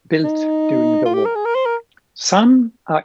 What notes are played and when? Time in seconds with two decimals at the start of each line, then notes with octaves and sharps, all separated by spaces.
0.24 D#4
1.06 F4
1.14 G4
1.25 A#4
1.36 G#4
1.45 A#4
1.55 C5
1.66 A#4